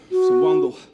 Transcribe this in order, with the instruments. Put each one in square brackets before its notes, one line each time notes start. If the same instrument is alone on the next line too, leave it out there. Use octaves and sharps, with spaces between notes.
[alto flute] F#4